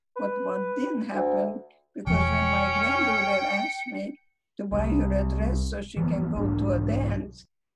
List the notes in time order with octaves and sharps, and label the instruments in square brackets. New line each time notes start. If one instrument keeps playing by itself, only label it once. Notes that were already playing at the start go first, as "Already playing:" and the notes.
[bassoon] B4
D2
[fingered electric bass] E1 F3 [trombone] C#4 [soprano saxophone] G5 [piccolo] C#7
[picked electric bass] C2 C3 G3
E3 F3 B3
B1 G#2 F#3 D4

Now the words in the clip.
but what didn't happen. Because when my granddaughter asked me to buy her a dress so she can go to a dance,